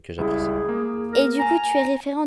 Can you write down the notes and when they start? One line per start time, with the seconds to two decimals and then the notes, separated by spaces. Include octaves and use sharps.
0.18 C#2 G3 E4 G#4
0.69 A#3
1.12 A#4
1.39 G#5 A#5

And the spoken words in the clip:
que j'apprécie. Et du coup, tu es référent